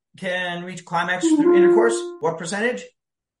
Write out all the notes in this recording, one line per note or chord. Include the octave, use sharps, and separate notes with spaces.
E4
D#4
D4
F4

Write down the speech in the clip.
can reach climax through intercourse? What percentage?